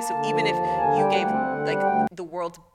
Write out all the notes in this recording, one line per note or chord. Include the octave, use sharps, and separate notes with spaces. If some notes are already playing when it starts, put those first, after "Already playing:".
Already playing: A#3 A5
D3
F3
D#2
A#3
D3 G#5
G3 G5
D2 F#5
C4
D3
G3
D2 G5